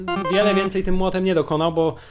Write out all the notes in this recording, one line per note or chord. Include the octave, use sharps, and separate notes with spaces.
F4
G3
C5
G4
G3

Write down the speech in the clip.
wiele więcej tym młotem nie dokonał, bo